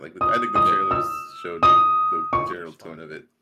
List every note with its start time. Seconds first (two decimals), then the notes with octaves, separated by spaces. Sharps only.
0.21 D#6
0.55 D#6
0.91 E6
1.63 D#6
2.33 C#6